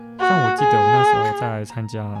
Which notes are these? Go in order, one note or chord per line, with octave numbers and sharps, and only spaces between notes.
F#4
G#4